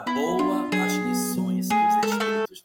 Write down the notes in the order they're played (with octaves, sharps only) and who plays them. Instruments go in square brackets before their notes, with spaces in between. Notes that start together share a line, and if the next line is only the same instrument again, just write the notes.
[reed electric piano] B3 [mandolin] E4
[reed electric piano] D4 [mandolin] F4
[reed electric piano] F#3 [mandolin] G#4
[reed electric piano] B3
F#3
[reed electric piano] A3 [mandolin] G#4
[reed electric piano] G#3 [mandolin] A4
[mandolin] A#4
A3 A4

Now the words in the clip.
boa as lições que os Espíritos